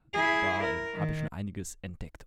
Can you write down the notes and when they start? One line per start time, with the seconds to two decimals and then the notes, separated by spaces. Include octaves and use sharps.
0.14 E4 G#4
0.63 A#4
0.94 D#3